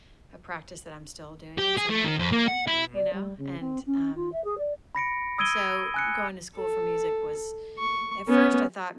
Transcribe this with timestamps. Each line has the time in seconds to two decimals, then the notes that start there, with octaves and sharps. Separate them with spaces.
1.59 G4
1.78 G#4
1.90 A3
2.05 D#3
2.19 F2
2.32 A#3
2.48 F#5
2.67 E4
2.94 D5
3.13 G3
3.37 C#3
3.60 C4
3.86 C#4
4.15 F4
4.32 E5
4.44 G#4
4.58 D5
4.95 B5 A#6 C#7 D7
5.38 D#6 E6 G#6 D7 D#7 G7
5.94 G#5 F#6 C#7
6.56 A4
7.78 C#6
8.28 B3 C#4